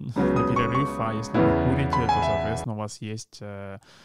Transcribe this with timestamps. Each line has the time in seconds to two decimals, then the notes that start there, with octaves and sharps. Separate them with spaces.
0.16 C#2 C#3 F#3 B3
0.36 D#6
0.56 C#6
0.75 C#6
1.34 E2 C#3 E3 B3 E4
1.93 B5
2.09 G#5
2.22 E5